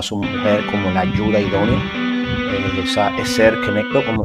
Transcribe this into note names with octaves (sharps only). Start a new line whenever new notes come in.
C4
B3
A3
G3
F#3
E3
F#3
G3
B3
B3
B3
B3
C4
B3
A3